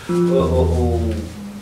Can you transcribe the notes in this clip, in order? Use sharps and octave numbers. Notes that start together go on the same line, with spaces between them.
F3
E2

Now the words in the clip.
äh, äh